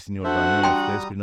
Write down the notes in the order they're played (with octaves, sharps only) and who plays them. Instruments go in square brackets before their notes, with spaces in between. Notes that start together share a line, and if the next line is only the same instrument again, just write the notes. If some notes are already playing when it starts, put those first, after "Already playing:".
[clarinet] D4 [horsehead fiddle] F#4 F#5 [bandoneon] A4 C5 E5
[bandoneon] G3 A#5 D#6 [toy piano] G5 C6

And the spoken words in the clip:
στην Ιορδανία χθες πριν